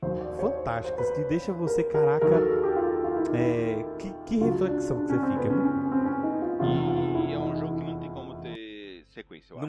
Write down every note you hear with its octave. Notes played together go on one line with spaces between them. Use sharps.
D#2 D#3 F#3 C5
D5
C#5
C5
C5
B4
A#4
A#4
D#2 D#3 F#3 A#4
A4
G#4
G4
F4
F4
E4
D#4
E4
C#2 C#3 F#3 F4
D4
D4
C#4
C4
B3
C#4
C#4
C#4
C4
C#4
D#4
F4
F1 E2 C3 F4
F4
E4
D#4
E4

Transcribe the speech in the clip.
fantásticas que deixa você, caraca, é, que, que reflexão que você fica. É muito bom. E é um jogo que não tem como ter sequência, eu não acho.